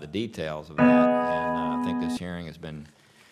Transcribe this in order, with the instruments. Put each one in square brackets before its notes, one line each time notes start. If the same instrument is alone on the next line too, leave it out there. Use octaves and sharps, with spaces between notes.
[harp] B3 [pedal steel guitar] G#4 D#5